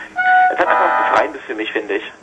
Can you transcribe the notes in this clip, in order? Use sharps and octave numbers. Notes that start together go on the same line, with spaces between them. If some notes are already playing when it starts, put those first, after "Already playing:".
F#5
B3 D4 B4 D#5 E5 G5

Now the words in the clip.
Es hat einfach Befreiendes für mich, finde ich